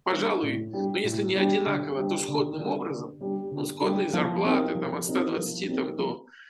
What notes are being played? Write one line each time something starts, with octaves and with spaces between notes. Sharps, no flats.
G3 D4 G4
A2
G3 D4 G4
A2
G3 D4 G4
D3
G3 D4 G4
D3
G3 D4 G4
D3
G3 D4 G4
D3
G3 D4 G4
F3
C4 D#4 G4 A#4
F3
C4 D#4 G4 A#4
F3
C4 D#4 G4 A#4
F3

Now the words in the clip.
пожалуй, ну если не одинаково, то сходным образом, ну, сходные зарплаты там, от 120 там, до